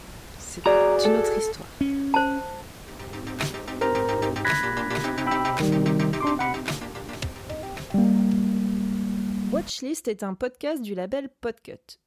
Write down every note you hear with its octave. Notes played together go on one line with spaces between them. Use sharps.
F#4 G#4 D5 A#5
A4
C#4
C5 A5
A#4 C5 A#5
B5 F#6 G#6 A#6 B6
G5 B5 E6
D#3 G3
D4 C6 D6
F#5 B5 C#7
G3 A#3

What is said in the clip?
c'est une autre histoire. Watchlist est un podcast du label Podcut.